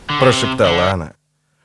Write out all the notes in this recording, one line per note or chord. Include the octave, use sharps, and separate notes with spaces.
D3
C3
D3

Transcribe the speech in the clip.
прошептала она.